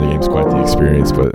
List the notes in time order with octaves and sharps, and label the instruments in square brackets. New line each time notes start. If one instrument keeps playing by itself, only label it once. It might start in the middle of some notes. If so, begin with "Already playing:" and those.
Already playing: [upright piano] A#2 G3 C4
[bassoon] F3
D#3
[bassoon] D3 [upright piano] F3 A#3 F4
[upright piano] D3 G3 C4 F4